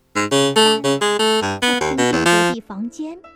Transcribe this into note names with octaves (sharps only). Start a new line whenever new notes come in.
G#2
C#3
A3
C#3
G#3
A3
G2
B3
D#2
B2
E2
F3